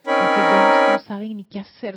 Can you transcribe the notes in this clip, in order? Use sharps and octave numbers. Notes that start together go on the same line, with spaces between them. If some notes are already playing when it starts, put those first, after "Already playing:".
C4 C#4 D#4 A#4 C#5 B5